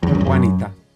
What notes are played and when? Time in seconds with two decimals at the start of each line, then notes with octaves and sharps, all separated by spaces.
0.03 E2
0.09 C#3
0.15 F#2
0.21 F2
0.27 F#2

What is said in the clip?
Juanita